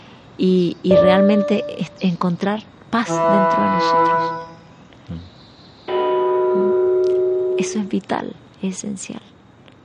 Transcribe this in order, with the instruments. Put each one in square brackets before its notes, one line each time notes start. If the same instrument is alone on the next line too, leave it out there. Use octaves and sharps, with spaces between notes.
[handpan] D5
[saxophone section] E3 [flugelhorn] B4
[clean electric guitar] F#4 G4 A4 B4 D#5 G5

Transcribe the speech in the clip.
Y, y realmente encontrar paz dentro de nosotros. Eso es vital, es esencial.